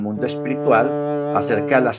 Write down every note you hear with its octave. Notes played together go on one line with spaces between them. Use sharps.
D3